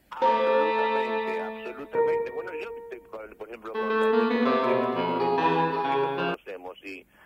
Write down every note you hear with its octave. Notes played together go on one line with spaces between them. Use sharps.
A3 C5 A#5 D6
A#4
A3
A3
A#3
B3
C3
B2
F2
G#4
E3
G#4
C#3
F3